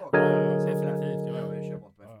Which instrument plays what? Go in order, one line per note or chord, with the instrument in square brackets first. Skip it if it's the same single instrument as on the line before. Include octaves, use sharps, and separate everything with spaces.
[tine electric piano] D3 F#3 G#4 A#4 D#5 G#5